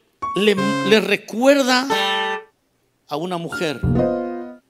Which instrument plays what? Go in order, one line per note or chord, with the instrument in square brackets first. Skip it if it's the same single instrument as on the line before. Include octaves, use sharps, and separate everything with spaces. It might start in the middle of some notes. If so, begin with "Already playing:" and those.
[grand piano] C#6
[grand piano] C#3 [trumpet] C5
[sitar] G3 A3 A4
[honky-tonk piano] F6
[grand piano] F1 A#3
[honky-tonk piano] B3 D#5 [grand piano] F4 C5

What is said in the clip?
le, recuerda a una mujer